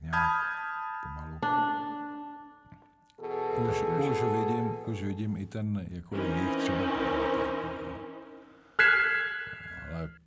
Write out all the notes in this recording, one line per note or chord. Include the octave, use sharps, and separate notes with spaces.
A5 B5 D#6 F6 G6 G#6
D4
B2 E3 G#4 A4
E3 C4 C#4 D#4 A#4 C5
F6 F#6 G#6 B6 C7 E7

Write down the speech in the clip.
nějak pomalu už, už, vidím, už vidím i ten jako jejich třeba pohled. Jako, jo. No, ale